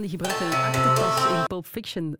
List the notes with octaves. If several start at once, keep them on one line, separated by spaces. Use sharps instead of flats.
G5
A3 A5
C3
C3
A3
C4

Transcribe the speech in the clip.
Die gebruikte een aktentas in Pulp Fiction.